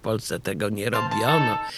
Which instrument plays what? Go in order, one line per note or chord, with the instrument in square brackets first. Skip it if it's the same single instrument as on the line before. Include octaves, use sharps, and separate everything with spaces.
[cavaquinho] C5 F5 A5
A5
[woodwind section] D#4 A4